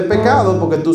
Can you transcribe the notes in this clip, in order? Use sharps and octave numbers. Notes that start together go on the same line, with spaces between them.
G#2 A3
G#2
D#4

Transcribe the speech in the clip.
es pecado, porque tú